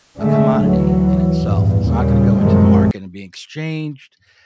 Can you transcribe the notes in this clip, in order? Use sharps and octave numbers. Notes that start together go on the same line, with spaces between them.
D3 G#3 A3
D2 E3 F#3
A1 E2 G2
D#2 A#2 C#3 G3
A#1 F#2 C3 D#3 G#3 A3